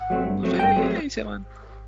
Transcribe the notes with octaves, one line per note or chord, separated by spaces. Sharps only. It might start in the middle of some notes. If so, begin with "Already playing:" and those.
Already playing: F#5
F#3 A3 C4
G2
F#3 A3 C4
G2 G5
F#3 A3 C4